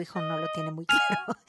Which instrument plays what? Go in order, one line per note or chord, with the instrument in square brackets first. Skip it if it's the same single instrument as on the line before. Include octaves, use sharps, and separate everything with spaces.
[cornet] D#5
[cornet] G#5 [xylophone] F6 F7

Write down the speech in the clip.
hijo no lo tiene muy claro,